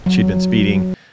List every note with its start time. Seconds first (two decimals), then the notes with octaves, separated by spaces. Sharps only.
0.06 F#3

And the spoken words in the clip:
She'd been speeding.